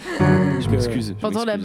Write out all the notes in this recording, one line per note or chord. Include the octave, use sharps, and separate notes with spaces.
F#2 D3 F#3
G#1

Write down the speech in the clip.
Je Donc, m'excuse. je Pendant la m'excuse.